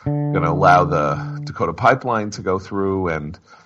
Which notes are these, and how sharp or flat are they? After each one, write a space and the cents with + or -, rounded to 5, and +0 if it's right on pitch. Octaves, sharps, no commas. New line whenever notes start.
D3 -5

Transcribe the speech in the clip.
going to allow the Dakota pipeline to go through and